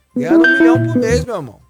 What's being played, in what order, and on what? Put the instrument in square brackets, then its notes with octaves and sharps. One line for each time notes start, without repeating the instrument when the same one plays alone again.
[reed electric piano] B3
E4
G6
E4
A#2
B3
D#2